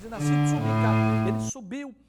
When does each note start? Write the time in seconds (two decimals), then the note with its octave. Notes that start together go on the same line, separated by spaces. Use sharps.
0.17 D3
0.60 A2